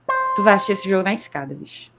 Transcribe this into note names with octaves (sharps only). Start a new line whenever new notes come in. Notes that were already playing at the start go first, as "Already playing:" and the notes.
C5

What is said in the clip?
Tu vai assistir esse jogo na escada, bicho.